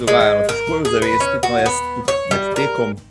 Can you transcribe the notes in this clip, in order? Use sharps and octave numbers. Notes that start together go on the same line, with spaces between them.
G#3
A#4
G#4
B4
C#4
F#4
B3
C#5
G3
A#4